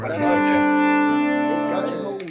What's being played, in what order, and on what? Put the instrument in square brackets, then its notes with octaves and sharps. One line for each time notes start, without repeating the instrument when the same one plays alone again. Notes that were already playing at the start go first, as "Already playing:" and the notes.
[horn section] D3 G3 C4 D4
C3 A3 C4